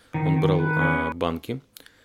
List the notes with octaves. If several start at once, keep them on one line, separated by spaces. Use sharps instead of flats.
D#3
D#3
B4
C#4